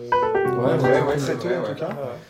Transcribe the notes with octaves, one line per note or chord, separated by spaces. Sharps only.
B4
A4
G4
C3 F#4
C3
D3 G4
A4